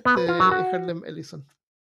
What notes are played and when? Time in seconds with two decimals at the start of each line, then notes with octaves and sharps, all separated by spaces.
0.05 B3
0.17 B4
0.29 F4
0.40 F#3
0.52 F#4